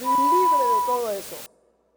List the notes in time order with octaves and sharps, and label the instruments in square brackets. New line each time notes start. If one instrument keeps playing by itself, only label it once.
[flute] B5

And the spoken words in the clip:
libre de todo eso.